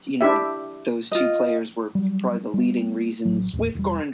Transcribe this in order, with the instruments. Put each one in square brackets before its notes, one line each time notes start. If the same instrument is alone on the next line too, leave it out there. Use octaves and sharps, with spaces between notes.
[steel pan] D4 E4 G4 E5
[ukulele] F4 D#5
[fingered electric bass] F#3 G3
G3 B3
A1 F#3
A1 D#2
E1 G3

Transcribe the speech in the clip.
you know, those two players were probably the leading reasons. With Goran